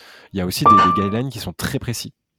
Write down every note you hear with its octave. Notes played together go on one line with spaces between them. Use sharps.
D6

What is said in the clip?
il y a aussi des, guidelines qui sont très précis.